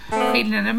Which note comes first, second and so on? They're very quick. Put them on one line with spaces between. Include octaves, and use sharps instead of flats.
A3 C4 B3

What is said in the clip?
skillnaden